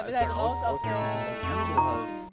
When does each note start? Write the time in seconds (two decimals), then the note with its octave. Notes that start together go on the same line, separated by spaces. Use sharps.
0.21 E2 A#5
0.84 A2 A3
1.43 F2 C#6
1.77 D#4 F4 A#5